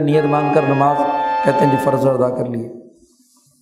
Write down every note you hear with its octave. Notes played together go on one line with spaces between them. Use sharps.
G4 G#4 C#5 D#5 F5 G#5
C5 D#5 F5 G5 A5